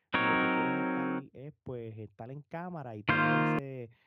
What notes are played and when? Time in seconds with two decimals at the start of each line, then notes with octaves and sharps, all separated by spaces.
0.14 F#3 C4 D#4 A#4 C#5
3.09 D#3 A#3 F4 C5